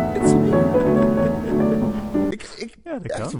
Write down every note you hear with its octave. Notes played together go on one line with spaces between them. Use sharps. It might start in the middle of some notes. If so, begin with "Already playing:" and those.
Already playing: E2 D3 A3 E5 F#5
D3 F#3 A3
E2 C#5
B4
D3 F#3 A3
C#5
E2 C#5
D3 F#3 A3
D5
C#2
G3 D4